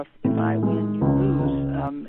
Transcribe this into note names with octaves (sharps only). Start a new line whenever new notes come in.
A2
G#3
C#2
C#2